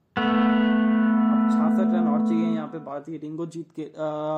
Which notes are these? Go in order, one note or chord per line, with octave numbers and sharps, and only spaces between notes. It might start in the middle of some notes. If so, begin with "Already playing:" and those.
A3 B3